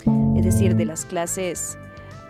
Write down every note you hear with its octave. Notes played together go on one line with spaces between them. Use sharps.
C#3 A3
F#1
F#2
A2